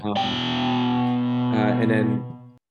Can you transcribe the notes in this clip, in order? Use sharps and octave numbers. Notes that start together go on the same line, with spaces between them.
B2 G5